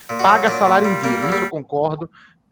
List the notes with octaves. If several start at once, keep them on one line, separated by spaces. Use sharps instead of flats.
A#2
F#4
F#3
A#2 D4
A#2
G3
G3 A#3
E2
G3